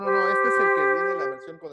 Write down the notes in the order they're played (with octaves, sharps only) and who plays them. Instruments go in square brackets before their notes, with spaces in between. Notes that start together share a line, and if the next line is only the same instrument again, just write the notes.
[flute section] G4 C5